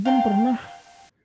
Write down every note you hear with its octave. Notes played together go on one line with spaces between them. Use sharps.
F5 G5 A5 C6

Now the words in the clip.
pun pernah